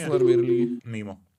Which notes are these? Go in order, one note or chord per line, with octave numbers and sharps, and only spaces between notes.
F#4
F4
F4
B3